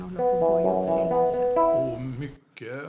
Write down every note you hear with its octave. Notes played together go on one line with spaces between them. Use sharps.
B3
E3
F#2
E3
B3
B3
E4